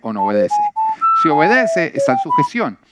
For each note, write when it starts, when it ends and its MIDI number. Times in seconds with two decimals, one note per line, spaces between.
0.18 0.31 81
0.32 0.45 72
0.50 0.68 80
0.76 0.92 81
1.02 1.29 88
1.30 1.54 80
1.56 1.82 76
1.97 2.09 73
2.09 2.22 79
2.29 2.45 83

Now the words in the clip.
o no obedece. Si obedece, está en sujeción.